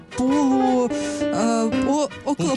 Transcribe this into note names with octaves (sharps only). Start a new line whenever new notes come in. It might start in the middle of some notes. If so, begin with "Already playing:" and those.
B4
B4
G4
G#4
D4
D4
C4